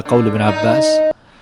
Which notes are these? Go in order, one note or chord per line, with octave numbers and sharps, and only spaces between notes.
D3
D#4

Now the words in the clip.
قول ابن عباس